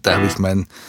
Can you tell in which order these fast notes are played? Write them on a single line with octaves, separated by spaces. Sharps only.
B3 E3 B2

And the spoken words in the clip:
Da habe ich mein